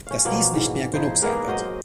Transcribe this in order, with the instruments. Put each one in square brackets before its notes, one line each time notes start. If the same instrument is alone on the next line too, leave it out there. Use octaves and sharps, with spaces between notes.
[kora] C#4 F5
B2 F3 A#3
G#2 E3
F3 D#4 E4 C5
A#3 B3 G#4 A#4
F#3 C5 D#5